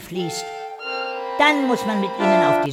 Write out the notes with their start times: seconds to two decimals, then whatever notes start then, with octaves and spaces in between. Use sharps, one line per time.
0.17 A4 F5 G5
0.82 A#3 C4 F6
1.18 B5
2.19 D4 F4 E5 G5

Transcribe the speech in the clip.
fließt. Dann muss man mit ihnen auf die